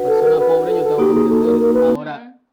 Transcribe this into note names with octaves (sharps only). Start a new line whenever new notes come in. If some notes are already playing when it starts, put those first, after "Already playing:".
Already playing: D4 F#4 B4 D5 F#5
A4
A#4
B4
A4
A4
A#3 D#4 F#4 G4
G#4
A4
A#4
A#4
B4